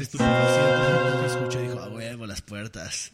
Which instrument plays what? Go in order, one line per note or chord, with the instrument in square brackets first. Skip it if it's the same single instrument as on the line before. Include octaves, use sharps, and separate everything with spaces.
[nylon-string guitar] B2 C4 [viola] C5 F5